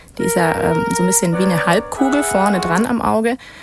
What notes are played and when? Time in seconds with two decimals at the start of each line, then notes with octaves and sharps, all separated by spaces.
0.19 A#4
0.56 A#4
1.32 B3 C4 D4 C#5 D5 A#5
1.97 G#4 B4 E5 F#5
2.52 G#3 A3 F4 F#4